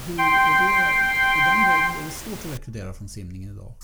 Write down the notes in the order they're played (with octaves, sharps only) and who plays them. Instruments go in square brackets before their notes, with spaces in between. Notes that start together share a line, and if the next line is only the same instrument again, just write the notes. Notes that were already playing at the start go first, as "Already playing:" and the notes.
[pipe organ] G5 C6